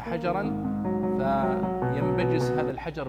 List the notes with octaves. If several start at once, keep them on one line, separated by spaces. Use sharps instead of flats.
A#3
D#3
G#2
G#2
F#3
F#3
F#3
F#3
F#3
B2
F#3
B2
B2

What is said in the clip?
حجرا فينبجس هذا الحجر